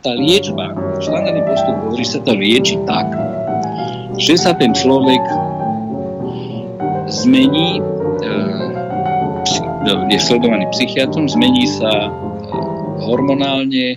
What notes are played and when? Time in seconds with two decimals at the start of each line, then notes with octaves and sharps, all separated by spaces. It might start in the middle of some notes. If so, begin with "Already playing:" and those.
0.16 G2 D3 F#3 F5
0.47 G2 E3 G3
0.77 F#2 D#3 G3
1.07 G2 E3 G3 D#5
1.22 D5
1.37 G2 E3 G3 D5
1.47 E5
1.57 G5
1.67 F#2 C#3 F#3 G#5
1.97 A#2 G3
2.28 A#2 G3
2.58 F2 C3 E3 G3
2.88 A2 E3 G3 F#5
3.13 E5
3.18 A#2 F#3 F5
3.33 E5
3.47 A2 E3 G3 F#5
3.63 G#5
3.78 B2 G3 F5
4.09 B2 G3
4.38 E2 C3 F3 F#5
4.54 F#5
4.69 F#2 C#3 F3 F#5
4.99 A#2 F#3 A5
5.17 G#5
5.29 F#2 D#3 F#3 G5
5.44 G#5
5.59 A2 F3 G5
5.89 F#2 C#3 F#3
6.19 E2 B2 G3
6.49 A#2 F#3
6.79 G2 D#3 G3 F#5
6.95 C5
7.10 A2 F3 B4
7.18 C5
7.27 B4
7.35 C5
7.40 G2 D#3 F#3 B4
7.54 G4
7.62 G#4
7.70 F#2 D#3 F#3 A4
8.00 F#2 D3 F3 A#4
8.15 B4
8.30 A2 E3 G3
8.60 B2 F#3 C5
8.75 F5
8.90 F#2 D#3 G3 F#5
9.06 F#5
9.21 F2 C#3 F#3
9.36 F#5
9.51 F2 C3 E3 F5
9.66 F5
9.81 F#2 C#3 F#3 F5
9.96 F#5
10.11 E2 C3 E3 G#5
10.26 G#5
10.41 A#2 F#3 G#5
10.56 D#5
10.72 A#2 G3 D#5
11.02 G2 D#3 F#3
11.31 G2 D3 G3 G#5
11.62 G2 D3 G3
11.92 F2 C3 F3 F5
12.22 G#2 F3
12.52 G#2 E3 G3 A#5
12.83 G#2 D#3 F#3
13.13 E2 B2 F#3 B5